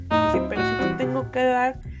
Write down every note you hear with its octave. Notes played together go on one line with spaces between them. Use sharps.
A2 D#4
F#3 C4 E4
A2 F#4
E3 G3 C4
C3